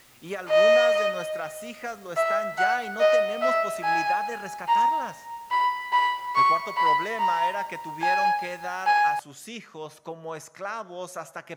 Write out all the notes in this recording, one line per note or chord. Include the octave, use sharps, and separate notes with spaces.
D#5
E5
F#5
D#5
E5
G#5
A#5
B5
B5
C#6
B5
A#5
G#5
G#5